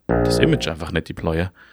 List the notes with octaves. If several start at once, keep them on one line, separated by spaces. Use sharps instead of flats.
A#1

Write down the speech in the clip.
das Image einfach nicht deployen.